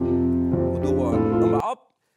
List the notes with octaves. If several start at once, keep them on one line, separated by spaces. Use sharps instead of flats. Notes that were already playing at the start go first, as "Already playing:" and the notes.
Already playing: F2 C3 F3
F2 C3 F3 C4
D4 G4
A2 F3 F4 A4
F4 A4